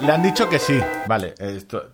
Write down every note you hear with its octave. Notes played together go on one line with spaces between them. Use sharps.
D#4 F#5 A5
D#4
B4
G4 C5
B4 C5 E5
D#4 E5 G5